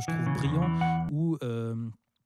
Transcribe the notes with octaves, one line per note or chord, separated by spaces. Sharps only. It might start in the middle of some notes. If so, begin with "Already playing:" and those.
Already playing: F#5
E3
C#3
E2
E3
E2 F#5